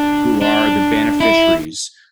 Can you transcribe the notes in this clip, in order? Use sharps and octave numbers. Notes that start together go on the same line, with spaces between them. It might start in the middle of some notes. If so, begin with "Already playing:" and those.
Already playing: D4
D4
E4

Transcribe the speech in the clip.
who are the beneficiaries